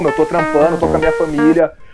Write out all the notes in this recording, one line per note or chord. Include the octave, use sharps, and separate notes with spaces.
A4
D#4
F3
D#2
A#4
A#3